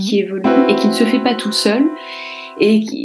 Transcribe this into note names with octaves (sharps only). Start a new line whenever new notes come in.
C4 E4 F#4 B4